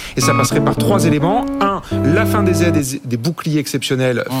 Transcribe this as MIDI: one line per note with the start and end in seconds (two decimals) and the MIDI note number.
0.22 0.45 46
0.22 0.45 61
0.22 0.45 85
0.22 0.45 87
0.51 0.73 49
0.51 0.73 57
0.51 0.73 64
0.77 1.12 46
0.77 1.12 57
0.77 1.12 62
1.20 1.67 61
1.91 2.79 43
1.91 2.79 64